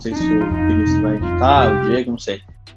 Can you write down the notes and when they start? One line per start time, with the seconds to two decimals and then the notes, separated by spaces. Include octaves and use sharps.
0.11 D4
0.16 F3 C4 D#4
0.41 F4
0.50 F2 D#4
0.86 C3 G3 C4
1.20 F2 F4
1.47 F4
1.55 C3 G3 C4 G4